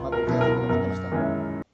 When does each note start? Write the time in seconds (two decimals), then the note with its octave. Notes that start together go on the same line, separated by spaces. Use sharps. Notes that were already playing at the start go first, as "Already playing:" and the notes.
Already playing: C#2
0.12 A#4
0.27 B2 F#3 B3 E4
0.41 A#4
0.69 F#2 A#4
1.12 D#3 G#3 C#4 E4